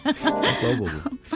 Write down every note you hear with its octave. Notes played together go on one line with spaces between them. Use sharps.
C3 G#3 A#3 D4